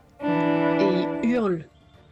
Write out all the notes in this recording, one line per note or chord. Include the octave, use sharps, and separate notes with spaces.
E3 D4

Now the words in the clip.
Et il hurle